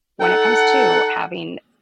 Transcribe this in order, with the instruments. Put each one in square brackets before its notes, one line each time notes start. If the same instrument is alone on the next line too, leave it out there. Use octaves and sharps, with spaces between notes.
[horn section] D#4 A4 F#5